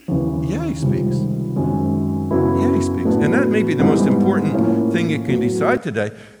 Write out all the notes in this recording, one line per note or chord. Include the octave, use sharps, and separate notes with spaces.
D#2 C#3 E3
C#2 C3 D#3 G3
F#2 D#3 G#3 C4
F#2 C#3 F#3 B3 E4
A2 F#3 B3 D4
G#2 E3 G3 B3 D#4
A2 F3 A#3 C#4 E4
A2 F#3 B3